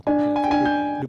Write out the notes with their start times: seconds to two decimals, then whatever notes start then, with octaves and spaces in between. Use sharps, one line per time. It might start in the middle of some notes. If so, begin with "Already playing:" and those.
0.07 D4 G#5
0.36 G#5
0.44 G5
0.50 D4 G#5
0.65 G6